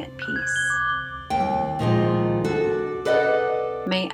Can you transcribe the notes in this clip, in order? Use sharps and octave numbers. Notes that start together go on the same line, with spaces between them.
F#6
G#6
G7
D6
D#2 G5
A#2 D#3 F3 G#3
D4 F#4 A4
A4 B4 D5 D#5 F#5